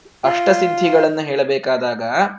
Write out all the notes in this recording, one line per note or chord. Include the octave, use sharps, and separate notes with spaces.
F4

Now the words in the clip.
ಅಷ್ಟಸಿದ್ಧಿಗಳನ್ನು ಹೇಳಬೇಕಾದಾಗ